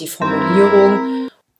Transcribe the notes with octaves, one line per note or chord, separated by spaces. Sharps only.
G2 C4 E4 A#4